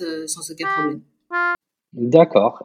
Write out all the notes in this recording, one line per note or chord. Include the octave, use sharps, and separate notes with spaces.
G4
F4